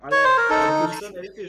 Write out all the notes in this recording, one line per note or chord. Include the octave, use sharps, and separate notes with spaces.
C#5
C5
A#4
D#4 A4